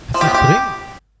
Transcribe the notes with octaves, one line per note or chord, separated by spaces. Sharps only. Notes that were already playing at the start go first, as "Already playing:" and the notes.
F3
G4
B3
G4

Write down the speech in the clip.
Kannst nicht bringen.